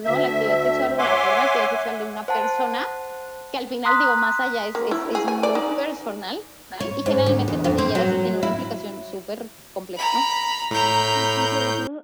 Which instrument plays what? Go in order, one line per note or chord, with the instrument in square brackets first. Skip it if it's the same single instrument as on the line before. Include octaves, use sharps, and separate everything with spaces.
[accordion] D2 E5
C#5 E5 F#5 G#5 C6 D6
[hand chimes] C5 F#5 A5
A#5 C6 D#6 F#6 B6
[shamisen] A#3
E4
G#4
G#5
D5
D#4
[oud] C#5
G#2
D2
E2
F2
C4
F#3
E4
[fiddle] A#5 B5
[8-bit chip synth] A2 G6 [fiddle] A#5 B5